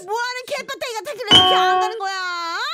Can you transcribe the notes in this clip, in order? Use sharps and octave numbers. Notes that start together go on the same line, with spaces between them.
F#4 F#7 G7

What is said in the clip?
뭐하는 개빠따기 같았길래 이렇게 안 가는 거야?